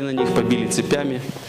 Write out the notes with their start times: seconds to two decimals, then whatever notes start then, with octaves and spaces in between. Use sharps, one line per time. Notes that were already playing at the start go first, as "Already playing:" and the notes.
0.18 E2 F#3 F#4 G4 A#4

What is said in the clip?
на них, побили цепями,